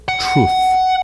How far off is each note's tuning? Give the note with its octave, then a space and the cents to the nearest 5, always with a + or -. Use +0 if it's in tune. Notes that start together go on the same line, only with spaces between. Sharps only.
F#5 +10